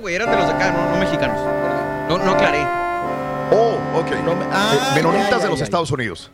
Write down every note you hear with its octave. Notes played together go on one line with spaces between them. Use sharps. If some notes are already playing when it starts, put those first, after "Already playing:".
D2 C3 G3 D4 F5
D5
F4
G4
F4
F4
G4
F4
D2 D3 G3 C4
G4